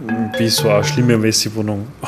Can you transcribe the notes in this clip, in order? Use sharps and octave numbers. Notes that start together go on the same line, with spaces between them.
A#3
C5
D3
D3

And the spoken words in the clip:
wie so eine schlimme Messi-Wohnung